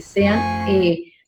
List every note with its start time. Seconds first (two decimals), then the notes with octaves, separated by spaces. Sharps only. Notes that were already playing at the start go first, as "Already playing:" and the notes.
0.20 F#2 F3 A3 G#5 C#6